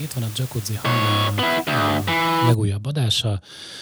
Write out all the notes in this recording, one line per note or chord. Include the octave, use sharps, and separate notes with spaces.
G#2 C#5
B3 E4
D2
E3